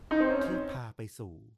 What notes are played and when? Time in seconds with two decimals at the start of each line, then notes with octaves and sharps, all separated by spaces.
0.11 D#4
0.20 C4
0.30 C#4